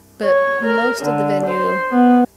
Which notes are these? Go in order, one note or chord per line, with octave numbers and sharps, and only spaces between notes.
C#5
A#4
D3
C5
B3